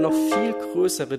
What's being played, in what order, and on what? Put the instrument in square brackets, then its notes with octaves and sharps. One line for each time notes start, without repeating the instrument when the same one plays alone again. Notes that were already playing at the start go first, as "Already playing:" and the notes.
Already playing: [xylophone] G4 C5 D#5
[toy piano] D#4
[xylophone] G#4 C5 F5 A5 D6